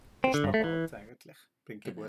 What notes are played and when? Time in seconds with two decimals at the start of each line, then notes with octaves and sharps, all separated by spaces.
0.24 C4
0.34 D3
0.44 G2
0.54 A3
0.64 E3